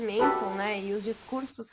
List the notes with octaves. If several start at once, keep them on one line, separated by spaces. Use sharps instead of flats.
F#4 G4 A4 B4